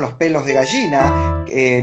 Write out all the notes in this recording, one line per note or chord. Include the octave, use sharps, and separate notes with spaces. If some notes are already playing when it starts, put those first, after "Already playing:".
A4 A5
E2 D#3 E4 C5 D5 B5 E6